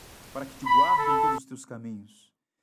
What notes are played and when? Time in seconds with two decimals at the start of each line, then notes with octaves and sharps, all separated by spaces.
0.65 B5
0.97 A4